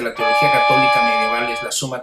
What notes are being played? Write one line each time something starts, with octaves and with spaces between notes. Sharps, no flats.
D5 G#5